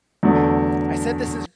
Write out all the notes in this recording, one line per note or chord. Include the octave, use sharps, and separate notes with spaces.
E2 D3 F#3 A3